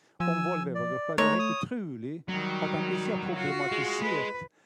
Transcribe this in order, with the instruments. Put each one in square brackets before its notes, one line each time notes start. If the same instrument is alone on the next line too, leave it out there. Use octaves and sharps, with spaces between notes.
[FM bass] F3 [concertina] G#5 E6
[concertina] D5
[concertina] G#3 D#4 A#5 [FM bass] A3 [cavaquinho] C#5
[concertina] D#6
[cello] D#3 G3 [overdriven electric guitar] F#3
[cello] F4 F#4
[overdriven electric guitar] G#3
[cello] B4